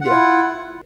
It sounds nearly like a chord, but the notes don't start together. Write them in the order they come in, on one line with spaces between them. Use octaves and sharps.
F#5 F4 E4